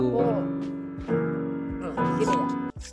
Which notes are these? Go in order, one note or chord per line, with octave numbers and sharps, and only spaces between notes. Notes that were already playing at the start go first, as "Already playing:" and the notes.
Already playing: C#3 D4 D5
F#2 C#3 E3 C#4 C#5
F#2 C#3 E3 A#3 A#4
F#2 C#3 E3 B3 B4
B3 B4